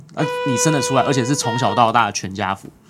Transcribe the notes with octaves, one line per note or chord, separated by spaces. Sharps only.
B4
A#4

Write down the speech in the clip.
啊，你生得出来，而且是从小到大的全家福，